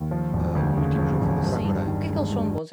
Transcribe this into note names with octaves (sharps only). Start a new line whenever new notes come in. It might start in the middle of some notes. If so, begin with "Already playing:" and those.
Already playing: D#2
F3
E1
D2
C#3
F3
E1
G2
G2
D#3
G#3
G2